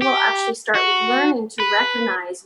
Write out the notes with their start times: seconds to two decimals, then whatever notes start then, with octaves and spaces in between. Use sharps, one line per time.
0.02 G4
0.75 F#4
1.60 B4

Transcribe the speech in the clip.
will actually start learning to recognize